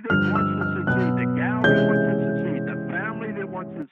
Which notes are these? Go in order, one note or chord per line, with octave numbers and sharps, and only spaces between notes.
G2 D3 F3 F6
E6
F6
B2 F#3 B3 F#6
C3 E3 G#3 C#4 G6